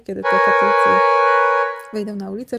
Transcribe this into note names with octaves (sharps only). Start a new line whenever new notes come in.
A#4 B4 C#5 G#5